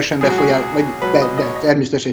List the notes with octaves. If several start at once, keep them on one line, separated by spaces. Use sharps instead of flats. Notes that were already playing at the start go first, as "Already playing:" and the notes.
C#2 B2 F#3 G#4
F#4
G#4
C#2 B2 F#3 B4
D#5
D#5
C#5
D#5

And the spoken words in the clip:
sem befolyás, vagy de, de természetesen